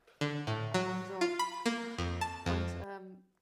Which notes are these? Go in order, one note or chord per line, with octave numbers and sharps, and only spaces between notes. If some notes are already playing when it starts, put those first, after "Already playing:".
D3
A2
F#3
F4
B5
A#3
F2
A5
F2